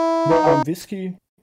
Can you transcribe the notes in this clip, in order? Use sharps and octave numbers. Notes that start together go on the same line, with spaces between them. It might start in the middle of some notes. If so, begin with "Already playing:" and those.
Already playing: E4
E3 D#4
E3